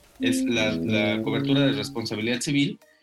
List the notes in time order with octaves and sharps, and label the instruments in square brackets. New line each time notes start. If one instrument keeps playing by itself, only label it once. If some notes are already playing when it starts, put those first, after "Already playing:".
[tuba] C4
E2
A2
C#3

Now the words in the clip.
Es la, cobertura de responsabilidad civil,